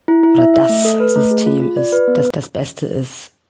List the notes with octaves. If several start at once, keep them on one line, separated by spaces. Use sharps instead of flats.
E4
E4
E5
E5
A3
A4
B4
A3
G#4
F4
F4
D5
B4
B3